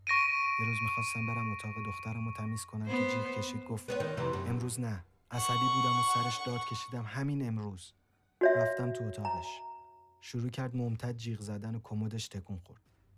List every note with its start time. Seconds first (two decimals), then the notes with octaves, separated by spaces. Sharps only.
0.07 C#6 A#6 D7 D#7
2.86 B3 C5
3.88 B3 C4 C#5
4.00 D#3
4.17 F2 C3 E3
4.33 F#2
5.35 F#5 C#6
8.41 F#4 C#5 E5
9.25 A#5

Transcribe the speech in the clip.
یه روز می‌خواستم برم اتاق دخترم رو تمیز کنم که جیغ کشید گفت امروز نه عصبی بودم و سرش داد کشیدم همین امروز. رفتم تو اتاقش. شروع کرد ممتد جیغ زدن و کمدش تکون خورد.